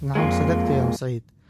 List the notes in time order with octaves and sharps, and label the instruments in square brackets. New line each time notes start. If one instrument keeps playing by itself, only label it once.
[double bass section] F2 [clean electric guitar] G#3 A#3 F4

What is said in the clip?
نعم صدقت يا أم سعيد.